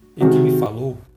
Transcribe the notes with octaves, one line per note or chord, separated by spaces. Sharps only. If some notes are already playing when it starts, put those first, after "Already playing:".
C3 D#3 G#3 F#4